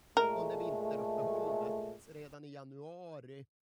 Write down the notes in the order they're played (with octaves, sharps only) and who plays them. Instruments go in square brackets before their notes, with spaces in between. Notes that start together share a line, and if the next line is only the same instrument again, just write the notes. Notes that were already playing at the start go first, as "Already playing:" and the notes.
[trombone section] A#2 G#3 A3 [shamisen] A#4